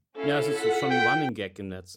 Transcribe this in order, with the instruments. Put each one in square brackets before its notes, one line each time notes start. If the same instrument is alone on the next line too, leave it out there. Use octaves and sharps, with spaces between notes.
[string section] C#4 E4 F5 [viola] A4
[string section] F4 F#5 B6
[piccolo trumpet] G5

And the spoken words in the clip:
Ja, es ist schon ein Running Gag im Netz.